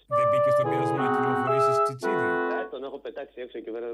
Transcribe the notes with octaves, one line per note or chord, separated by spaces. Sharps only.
D5
E2 D3 E4 G#4 G#5
G#3 B3 C4 D#4 F#4
G#4 E5 E6
A3 C4 F4 F#4 B4